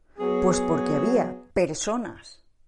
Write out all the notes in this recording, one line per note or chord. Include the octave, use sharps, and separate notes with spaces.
F#3 B3 G#4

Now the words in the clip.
Pues porque había personas